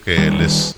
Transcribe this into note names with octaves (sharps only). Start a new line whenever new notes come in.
D#3 G3
D#3 G3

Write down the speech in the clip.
que les,